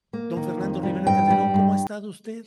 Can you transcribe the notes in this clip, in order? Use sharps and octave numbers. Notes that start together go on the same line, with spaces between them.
A#3
D#3
F2
G3
G2 G5
G3
G2